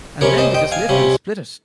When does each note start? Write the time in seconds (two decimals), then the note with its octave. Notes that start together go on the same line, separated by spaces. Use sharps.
0.21 C3 G3 C#4 A#4 C#5
0.38 C5 D#5
0.54 D#5 G5
0.72 F5 G#5
0.89 C3 G3 C#4